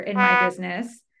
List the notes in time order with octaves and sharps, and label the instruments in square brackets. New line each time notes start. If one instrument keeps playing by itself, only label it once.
[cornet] B3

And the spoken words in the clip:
in my business.